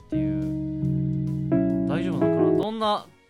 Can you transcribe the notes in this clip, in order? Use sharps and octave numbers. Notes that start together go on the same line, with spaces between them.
C#2 C#3 F#3 D#4
D#2 C#3 F#3
C#2 B2 F#3 C#4 E4
G#2 E3 E4 G#4
D#4 F#4